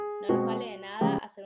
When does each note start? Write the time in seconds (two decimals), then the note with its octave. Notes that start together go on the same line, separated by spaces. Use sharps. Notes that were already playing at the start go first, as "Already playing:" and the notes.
Already playing: G#4
0.29 B2 G#3 C4 F#4
1.01 C#3 F3 G#3 G4